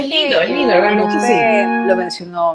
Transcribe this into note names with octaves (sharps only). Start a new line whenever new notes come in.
F4 F#4 G#5
G#3
A#3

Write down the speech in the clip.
lindo, que, lindo, usted lo mencionó,